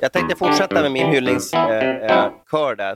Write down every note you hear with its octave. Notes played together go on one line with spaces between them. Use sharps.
E2
D3 G3 D4
G2
E3 G3
G2
E3 B3 E4
C3
F#3 C4 E4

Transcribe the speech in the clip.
Jag tänkte fortsätta med min hyllningskör eh, där.